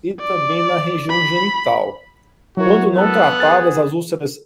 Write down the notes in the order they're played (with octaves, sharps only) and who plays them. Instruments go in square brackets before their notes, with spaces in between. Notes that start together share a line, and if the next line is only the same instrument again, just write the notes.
[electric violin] D5
B5
[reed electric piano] F#3 E4 A#4 [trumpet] F#4 [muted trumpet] C#5
[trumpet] B3 [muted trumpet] A4 [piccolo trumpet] F#6
[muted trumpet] G#4 [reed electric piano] A6